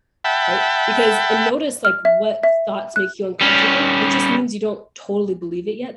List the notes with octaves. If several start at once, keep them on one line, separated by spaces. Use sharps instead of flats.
E5 F#5 G5 A5 B5
F6
E5
E5
F#6
G3 C#4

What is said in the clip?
Right? Because, and notice like what thoughts make you uncomfortable. It just means you don't totally believe it yet.